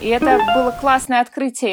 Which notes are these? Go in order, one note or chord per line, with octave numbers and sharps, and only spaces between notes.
D#4
G#4
A5
F5